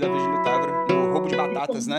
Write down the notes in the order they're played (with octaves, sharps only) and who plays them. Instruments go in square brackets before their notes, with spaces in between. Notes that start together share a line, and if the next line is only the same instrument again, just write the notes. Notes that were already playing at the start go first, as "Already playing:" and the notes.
[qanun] F#3 [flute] E4
[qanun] B4
F#3
B4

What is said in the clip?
da Vigílio Távora, no roubo de batatas, né?